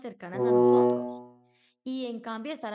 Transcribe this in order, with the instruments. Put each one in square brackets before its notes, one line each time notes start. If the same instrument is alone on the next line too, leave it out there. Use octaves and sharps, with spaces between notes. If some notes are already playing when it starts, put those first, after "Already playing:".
[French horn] B2